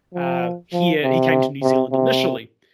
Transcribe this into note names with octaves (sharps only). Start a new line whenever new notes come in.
F3
F3
C3
C3
C3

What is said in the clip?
uh, here. He came to New Zealand initially,